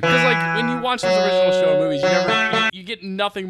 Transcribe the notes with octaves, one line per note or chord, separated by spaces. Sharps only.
E3
F#3
F#3
A3
A3